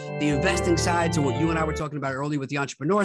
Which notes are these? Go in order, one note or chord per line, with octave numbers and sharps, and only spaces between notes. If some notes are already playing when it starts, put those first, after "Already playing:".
Already playing: D3 C5
G3
D2
F4
A2 G4
F3 G4
G5
A2 G5
F5
F3 D5
A4
D2